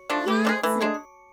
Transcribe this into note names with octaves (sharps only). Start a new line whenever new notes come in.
F3 A3 D4
E3 A3
G#3 D4 G#4
E3 A3
G#3 D4 G#4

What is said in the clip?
鸭子，